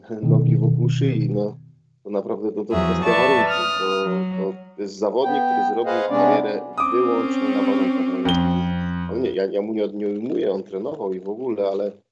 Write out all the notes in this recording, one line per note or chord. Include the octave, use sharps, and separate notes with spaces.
B2 D#3
E2 F3 F#3 G#4 E5
B4 D5 E5 A5 C#6
D#6 F6
F#3
B3 G5
G#4 B4 C5 D#5 F5 F#5
C3 G#3 B3 C#4 D4 D5
C4 C#4 D6 D#6
F2 G7